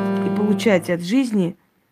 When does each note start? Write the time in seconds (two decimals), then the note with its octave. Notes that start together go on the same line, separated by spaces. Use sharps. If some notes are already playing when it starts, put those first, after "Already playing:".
Already playing: A2 F3 G3 A#3
0.30 A2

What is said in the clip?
и получать от жизни